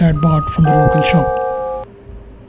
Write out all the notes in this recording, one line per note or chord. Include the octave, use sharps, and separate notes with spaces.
D#6
A#4 C5 F#5 G#5 D6 G6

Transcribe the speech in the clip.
I had bought from the local shop.